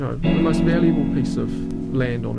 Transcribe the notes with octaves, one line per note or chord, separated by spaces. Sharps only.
E3 F#3 A#3 C#4 E4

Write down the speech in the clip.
know, the most valuable piece of land on